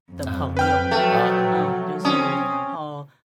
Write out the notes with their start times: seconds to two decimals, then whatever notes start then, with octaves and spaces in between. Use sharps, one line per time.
0.11 F2
0.57 B4 G5 F6
0.91 F3 F#3 A3
2.05 C4 C#4 D#6